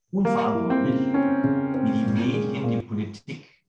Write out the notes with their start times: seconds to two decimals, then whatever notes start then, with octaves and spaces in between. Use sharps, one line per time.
0.25 G3 A#3
0.55 E4
0.70 C4
0.85 C#3
1.14 C4 C#4
1.44 C#3
1.74 C4
2.03 A#2
2.34 G#3
2.63 A#2